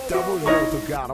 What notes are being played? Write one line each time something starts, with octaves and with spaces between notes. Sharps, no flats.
F#4 E5
D#4 E4 C#5 D#5 A#5 C#6